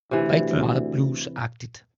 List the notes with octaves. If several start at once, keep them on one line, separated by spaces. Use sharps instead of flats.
D2 C3 E3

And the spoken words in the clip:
Rigtig ja. meget blues-agtigt.